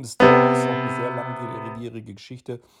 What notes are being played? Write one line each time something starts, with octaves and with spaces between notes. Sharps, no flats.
C3 B3